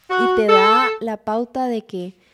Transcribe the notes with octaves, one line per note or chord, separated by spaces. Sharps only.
F#4
A4